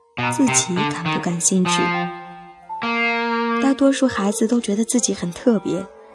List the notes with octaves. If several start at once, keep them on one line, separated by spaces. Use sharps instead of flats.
B2
C3
D3
D#3
F3
A#3